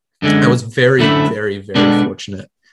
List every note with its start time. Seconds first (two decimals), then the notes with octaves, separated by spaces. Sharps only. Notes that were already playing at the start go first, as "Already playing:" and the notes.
0.22 F#2 D3 G#3
0.99 F#2 D3 A3 E4
1.75 B2 G#3 D4 A4 D5